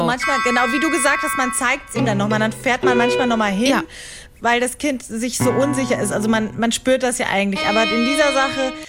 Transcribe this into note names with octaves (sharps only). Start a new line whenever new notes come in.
C#6 E6 G6 B6 C#7
A#3 C#4
B4
B2 B4
B2
D#4